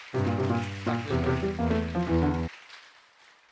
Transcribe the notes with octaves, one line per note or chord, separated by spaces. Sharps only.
G2 C3
A#2
C3
A#2
A#2
E2 C3
C3
G3
E2 A#3
A3
F3
E2 E3
D3